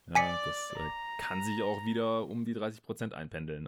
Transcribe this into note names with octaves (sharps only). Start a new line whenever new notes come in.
D5 G#5 D6 B6 C#7
A#5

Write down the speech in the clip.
Ja, das äh, kann sich auch wieder um die 30 Prozent einpendeln.